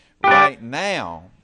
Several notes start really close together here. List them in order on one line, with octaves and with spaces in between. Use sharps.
G4 B4 D5